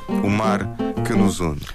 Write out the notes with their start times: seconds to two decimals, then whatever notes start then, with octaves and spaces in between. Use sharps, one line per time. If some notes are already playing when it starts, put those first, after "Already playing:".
Already playing: C5
0.08 G3 A#3
0.26 C3
0.44 G3 A#3
0.61 A#2
0.79 A3 C4
0.97 A#2
1.15 G3 A#3